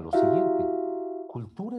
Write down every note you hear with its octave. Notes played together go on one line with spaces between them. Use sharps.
E4 F#4 G4 E5 F5